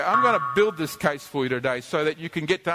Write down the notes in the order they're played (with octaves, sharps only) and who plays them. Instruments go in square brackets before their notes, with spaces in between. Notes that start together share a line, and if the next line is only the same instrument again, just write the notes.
[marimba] C#6 D#6 F6